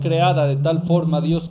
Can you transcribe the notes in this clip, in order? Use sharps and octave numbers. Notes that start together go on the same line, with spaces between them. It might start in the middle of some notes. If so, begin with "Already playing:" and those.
Already playing: C#3
D3
E3
F3
E3